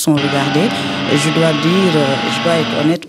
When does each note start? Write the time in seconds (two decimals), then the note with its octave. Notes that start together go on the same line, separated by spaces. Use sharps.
0.17 G2 C#3
1.06 A#2 A3